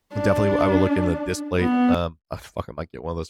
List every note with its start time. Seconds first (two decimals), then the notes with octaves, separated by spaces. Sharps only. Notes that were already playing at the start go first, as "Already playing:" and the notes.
0.14 D4
1.60 B3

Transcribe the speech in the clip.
definitely i will look into the Displate um i fucking might get one of those